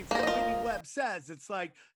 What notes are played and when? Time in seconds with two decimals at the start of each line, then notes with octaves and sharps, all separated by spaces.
0.11 A#3
0.15 A#4
0.19 C5
0.23 D#5
0.27 F4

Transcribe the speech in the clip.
It's like whitney webb says it's like